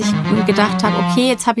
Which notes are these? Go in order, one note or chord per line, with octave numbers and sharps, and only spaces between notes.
G#3
D#3
F3
F#3
G3
G3
F#3
F3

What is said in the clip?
ich gedacht habe, okay, jetzt habe